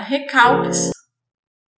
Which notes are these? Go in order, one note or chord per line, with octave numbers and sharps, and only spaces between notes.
C#2 C#3 F3 A#3 A#4